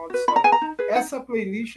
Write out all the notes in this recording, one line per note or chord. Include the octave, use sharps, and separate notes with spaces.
F#4 B4
F4 B5
A#5
G#4 B4 G#5
A#5
D#4
G#4 B4
D#4 F#5